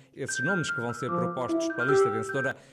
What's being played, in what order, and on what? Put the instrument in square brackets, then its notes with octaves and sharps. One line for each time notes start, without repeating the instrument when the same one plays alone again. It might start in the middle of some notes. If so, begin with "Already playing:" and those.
[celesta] G6
F6
F6
E6
[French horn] F3 [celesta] D6
[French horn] E4
[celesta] G6
F6
[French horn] G4 [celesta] E6
[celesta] G6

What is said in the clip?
Esses nomes que vão ser propostos para a lista vencedora